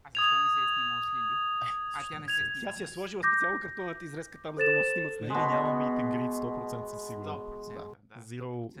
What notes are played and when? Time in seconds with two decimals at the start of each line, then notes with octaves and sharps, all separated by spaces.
0.15 D#6 G#6 F7
2.28 G#6 F7
3.23 D6 G6 A#6
4.57 A4 C5 A6 E7
5.30 B2 G#3